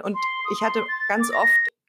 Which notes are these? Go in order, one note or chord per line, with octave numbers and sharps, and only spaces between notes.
C6
D#6
C6
A6
D6
A#6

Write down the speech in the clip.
Und ich hatte ganz oft,